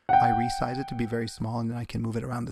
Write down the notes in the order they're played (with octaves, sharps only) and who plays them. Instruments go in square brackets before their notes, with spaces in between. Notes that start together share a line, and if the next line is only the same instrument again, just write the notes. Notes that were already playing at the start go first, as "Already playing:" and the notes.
[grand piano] F#5 G5